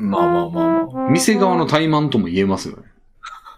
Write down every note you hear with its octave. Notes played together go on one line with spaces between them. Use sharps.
F4
E4
C4
B3